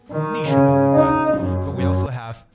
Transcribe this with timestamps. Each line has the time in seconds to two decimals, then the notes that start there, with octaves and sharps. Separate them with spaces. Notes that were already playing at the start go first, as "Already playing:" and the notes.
0.12 D#3
0.50 C#3
0.94 D#4
1.38 F#2
1.75 F#2